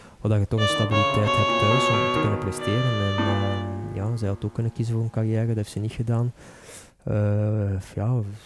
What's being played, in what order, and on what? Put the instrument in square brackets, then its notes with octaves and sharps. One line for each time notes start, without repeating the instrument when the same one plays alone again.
[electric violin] D5
[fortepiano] D#3
D3
[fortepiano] C#3 [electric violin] C#5
[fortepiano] C3
[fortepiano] B2 [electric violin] C#5
[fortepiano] A#2
B2
B2
D#3
[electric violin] D5
[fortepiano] A2
A#2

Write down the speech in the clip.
zodat je toch een stabiliteit hebt thuis om te kunnen presteren. En uh, ja, zij had ook kunnen kiezen voor een carrière, dat heeft ze niet gedaan. Uh, ja,